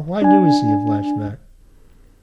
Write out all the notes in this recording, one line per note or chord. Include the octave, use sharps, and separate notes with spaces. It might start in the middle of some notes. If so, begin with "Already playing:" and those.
D4 G#5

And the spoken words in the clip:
Why do we see a flashback?